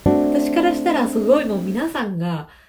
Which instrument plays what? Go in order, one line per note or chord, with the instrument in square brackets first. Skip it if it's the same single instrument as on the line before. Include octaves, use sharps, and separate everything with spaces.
[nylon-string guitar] A3 C4 D4 F#4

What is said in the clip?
私からしたらすごいもう皆さんが